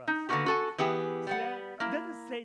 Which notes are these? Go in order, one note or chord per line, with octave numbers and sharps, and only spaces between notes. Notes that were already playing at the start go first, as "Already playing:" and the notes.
D#4
D3 A#3 B3 C#4 F#4 G4
F#4 A4 G#5
E3 B3 G4 G#4
G3 B3 F#5
A#3 E4